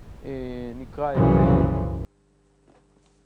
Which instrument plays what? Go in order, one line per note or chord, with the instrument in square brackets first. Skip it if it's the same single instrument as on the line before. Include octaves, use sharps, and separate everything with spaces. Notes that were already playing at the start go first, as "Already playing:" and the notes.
[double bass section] C2 F#2 A#2 C#3 E3 F3